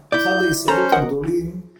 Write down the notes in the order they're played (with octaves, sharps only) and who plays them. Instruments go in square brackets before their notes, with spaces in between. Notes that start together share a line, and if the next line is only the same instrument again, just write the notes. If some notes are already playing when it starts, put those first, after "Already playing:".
[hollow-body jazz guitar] E4 D5 [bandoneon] G6
[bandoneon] C#4 C5 [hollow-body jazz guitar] A4 [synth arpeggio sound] A#5
[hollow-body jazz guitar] A#4 D#5 [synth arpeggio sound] F#5